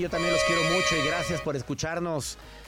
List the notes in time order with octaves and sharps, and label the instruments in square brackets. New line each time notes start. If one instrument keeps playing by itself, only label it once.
[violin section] C#5 D#5 C#6 B6 D7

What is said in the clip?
Yo también los quiero mucho y gracias por escucharnos.